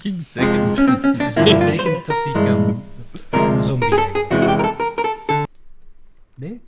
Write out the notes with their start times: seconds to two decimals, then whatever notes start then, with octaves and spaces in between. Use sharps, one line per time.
0.38 F2 C3 F3 G#3
0.78 C#4
0.88 C4
1.04 C#4
1.20 D4
1.36 G2 D3 F3 A#3 E4
1.50 E4
1.61 F4
1.79 C5
1.86 B4
2.10 A#4
2.35 G2 E3 G#3
3.33 D2 C3 F3 G#3 A#4
3.82 A#4
3.92 G#4
3.98 A4
4.15 G#4
4.31 E2 C3 E3 G#3 F#4
4.42 F#4
4.48 G4
4.59 A#4
4.64 A4
4.80 A#4
4.98 A#4
5.04 A4
5.29 D3 A4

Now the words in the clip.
ging zeggen. Dus dat betekent dat hij kan... Een zombie eigenlijk. Nee?